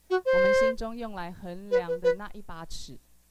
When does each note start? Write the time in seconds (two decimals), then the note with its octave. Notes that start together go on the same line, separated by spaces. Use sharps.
0.10 F#4
0.26 C5
1.71 B4
1.88 B4
2.04 B4